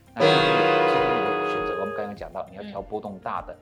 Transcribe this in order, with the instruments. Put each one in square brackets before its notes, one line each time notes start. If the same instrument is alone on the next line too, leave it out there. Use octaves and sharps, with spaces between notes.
[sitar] D#3 F#3 E4 [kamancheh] F4 B4 [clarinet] G#4 [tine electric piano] A#4 C#5